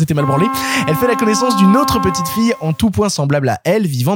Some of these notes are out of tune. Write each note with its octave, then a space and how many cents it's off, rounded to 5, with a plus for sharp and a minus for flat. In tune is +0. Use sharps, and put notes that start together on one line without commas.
C4 +30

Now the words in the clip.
était mal branlée. Elle fait la connaissance d'une autre petite fille en tout point semblable à elle, vivant